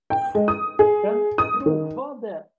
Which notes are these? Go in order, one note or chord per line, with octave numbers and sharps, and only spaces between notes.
G5
G#3
D#6
G#4
D#6
D#3